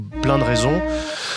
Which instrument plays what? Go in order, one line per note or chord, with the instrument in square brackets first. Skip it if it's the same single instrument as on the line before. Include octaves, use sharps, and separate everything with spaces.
[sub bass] A#1 [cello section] D#4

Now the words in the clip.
plein de raisons.